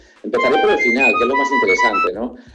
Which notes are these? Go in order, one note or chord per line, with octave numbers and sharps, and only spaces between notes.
C6
G5
G#5
C7
D#7
D#6
B5
B5
C#7
B5
E6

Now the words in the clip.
empezaré por el final, que es lo más interesante, ¿no?